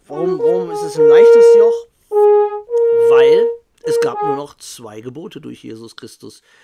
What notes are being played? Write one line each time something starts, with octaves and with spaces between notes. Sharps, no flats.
F#4
A#4
G#4
A#4
G#4
A#4
A#4
G#4